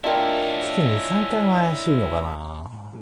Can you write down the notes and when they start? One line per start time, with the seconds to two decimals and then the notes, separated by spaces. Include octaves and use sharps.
0.04 C#4 D4 E4 F4 A#4 D#5 G5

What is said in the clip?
月2、3回も怪しいのかな。